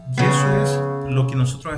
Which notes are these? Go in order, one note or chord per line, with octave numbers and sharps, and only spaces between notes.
C#3 B3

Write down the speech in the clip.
Y eso es lo que nosotros